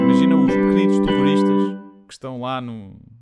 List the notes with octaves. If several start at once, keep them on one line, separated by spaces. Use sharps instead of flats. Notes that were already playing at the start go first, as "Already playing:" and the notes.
Already playing: G3 C4 E4 B4
G3 D4 G4 B4
G3 D4 G4 B4